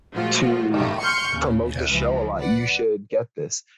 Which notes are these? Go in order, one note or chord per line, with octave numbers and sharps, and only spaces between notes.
A#2 F3 G#3 A3 F4 F#4
D#3 G3 A3
C6 C#6 F6 G6 C#7
D#2 C#3
C#2 E3 F3
B4 D5 F#5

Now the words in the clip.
to Oh, promote yeah. the show a lot. You should get this."